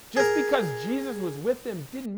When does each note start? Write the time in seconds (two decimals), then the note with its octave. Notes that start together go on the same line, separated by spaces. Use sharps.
0.17 G#4 A#4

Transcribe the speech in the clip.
just because Jesus was with them, didn't